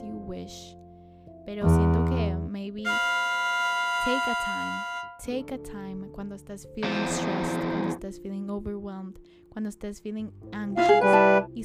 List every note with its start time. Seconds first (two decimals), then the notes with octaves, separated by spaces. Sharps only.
1.62 E2
2.85 F5 B5
6.84 E2 F3
10.77 E4 F4 F5
10.89 G#4
11.01 G3 B4 G#5
11.13 E4 A5